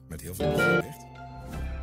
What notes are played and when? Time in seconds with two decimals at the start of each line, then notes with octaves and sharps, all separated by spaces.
0.40 D#2 D3 G3 G#5
0.58 F3 A#4 B5